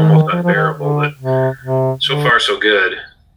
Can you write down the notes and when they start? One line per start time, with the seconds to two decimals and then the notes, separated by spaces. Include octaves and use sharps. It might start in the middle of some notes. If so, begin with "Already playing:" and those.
0.11 D#3
0.32 F3
0.43 F3
0.54 D#3
0.75 D3
1.19 C3
1.61 C3
2.05 D3